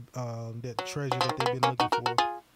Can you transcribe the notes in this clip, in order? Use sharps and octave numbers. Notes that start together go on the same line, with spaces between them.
F#3
F#3
F3
D#3
A#3
B3
A#3 C#4
D#4 F#4
F#4 A#4
F#4 A#4
F4 G#4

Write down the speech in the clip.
um, that treasure that they've been looking for.